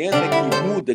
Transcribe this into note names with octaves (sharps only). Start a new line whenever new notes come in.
D3 G3 C4 D4
E4
A4 C5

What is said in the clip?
entra, que muda,